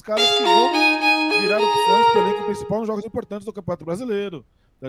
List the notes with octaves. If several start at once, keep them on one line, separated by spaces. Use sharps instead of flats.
G#4 F5
F4 A#5
D#4 G#5
D#4 G#5
G#4 G#5
A#5
A#4
G#4